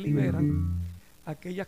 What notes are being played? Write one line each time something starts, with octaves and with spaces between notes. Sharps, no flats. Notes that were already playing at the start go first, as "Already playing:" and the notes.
D3
C3
F#2
D3
F2